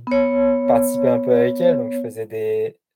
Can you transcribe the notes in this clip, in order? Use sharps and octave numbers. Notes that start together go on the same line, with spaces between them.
B3 C#5